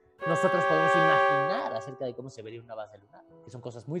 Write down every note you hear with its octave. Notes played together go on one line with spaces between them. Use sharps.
G4 C#5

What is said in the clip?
Nosotros podemos imaginar acerca de cómo se vería una base lunar, que son cosas muy